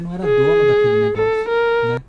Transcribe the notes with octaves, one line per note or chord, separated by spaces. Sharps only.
G#4
A4
A#4